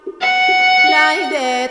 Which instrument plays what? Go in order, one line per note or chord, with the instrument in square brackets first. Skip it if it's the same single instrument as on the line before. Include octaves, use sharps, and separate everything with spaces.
[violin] F#5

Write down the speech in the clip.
lại về